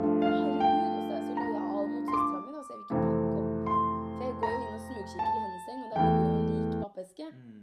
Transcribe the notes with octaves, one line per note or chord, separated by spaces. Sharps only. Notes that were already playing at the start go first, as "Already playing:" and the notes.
Already playing: G2 F3 A3
F5
G5
A#5
C6
D6
F2 C3 E3 A3
C6
A#5
A5
E2 E3 A3 G5